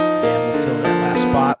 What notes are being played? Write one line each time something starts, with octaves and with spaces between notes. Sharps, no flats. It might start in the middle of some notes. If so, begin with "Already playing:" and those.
Already playing: F3 D#4
A#3
D3
F3
B3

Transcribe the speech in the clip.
and we'll fill that last spot.